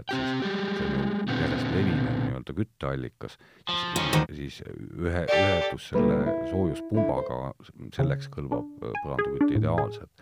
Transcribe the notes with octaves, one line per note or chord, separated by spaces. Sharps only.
C4 G4 G5
G3 G#3 G4
A#2 D3 B3 C4
F3
D#3 F3 C#4
D2 D#3
G4 A4 D5
A#2 D#3 G3 A3 A#3 B4
E4
D3 E4
C5
C#3
D4
G#5
G#4
D4
A2
G#4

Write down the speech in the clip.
et siis see on ju järjest levinum nii-öelda kütteallikas, siis, siis, siis ühe, ühendus selle soojuspumbaga, selleks kõlbab põrandaküte ideaalselt.